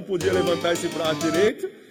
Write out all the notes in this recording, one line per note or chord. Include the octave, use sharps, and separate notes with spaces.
F#2
G4
F3
A4
D#4
C4
D3
E5
G3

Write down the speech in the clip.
podia levantar esse braço direito